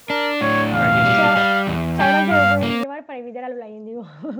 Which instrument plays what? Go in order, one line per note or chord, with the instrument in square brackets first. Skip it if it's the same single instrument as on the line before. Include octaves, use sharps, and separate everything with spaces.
[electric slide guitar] D4 [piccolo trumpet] A#4
[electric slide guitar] A2 [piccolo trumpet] C#5
[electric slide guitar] E2 [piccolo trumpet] F5
[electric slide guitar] G3
G3
E2
[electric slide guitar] G3 [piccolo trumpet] G5
[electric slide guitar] G2 [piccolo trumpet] F5
[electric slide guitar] A#3